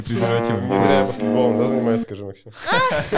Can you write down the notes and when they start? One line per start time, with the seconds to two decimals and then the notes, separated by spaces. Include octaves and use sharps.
0.14 A#3
0.20 A#2 G#3
0.69 G2
1.10 C4
1.18 G#2 A#3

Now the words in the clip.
презервативами Не зря я баскетболом, да, занимаюсь, скажи, Максим?